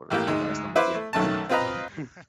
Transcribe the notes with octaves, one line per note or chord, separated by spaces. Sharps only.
A1 A2 A#3 G4
D2 G#2 G#3
E4 B4 C5 D6
A3
B1 D#3 A3 C#4 A5
C4 F4 B4 D#5 A#5